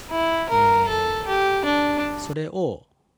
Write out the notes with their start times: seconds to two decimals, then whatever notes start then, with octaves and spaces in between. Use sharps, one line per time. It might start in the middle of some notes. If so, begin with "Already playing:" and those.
0.11 E4
0.50 A#4
0.89 A4
1.27 G4
1.65 D4